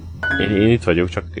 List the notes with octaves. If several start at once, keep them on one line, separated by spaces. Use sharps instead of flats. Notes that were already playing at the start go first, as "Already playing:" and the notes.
F#6
C#3 G#6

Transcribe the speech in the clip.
Én, én itt vagyok, csak